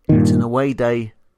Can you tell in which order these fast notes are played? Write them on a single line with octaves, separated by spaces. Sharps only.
D#3 A#2 G2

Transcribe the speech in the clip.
it's an away day.